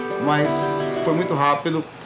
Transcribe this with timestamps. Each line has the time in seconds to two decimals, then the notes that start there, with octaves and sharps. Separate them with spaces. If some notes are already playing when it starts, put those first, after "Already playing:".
Already playing: B3 G4 A4
0.10 G3
0.28 D3
0.45 B3 E4
0.62 G3 G4
0.79 B2 E4
0.96 D4 E4
1.13 G3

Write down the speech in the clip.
mas foi muito rápido.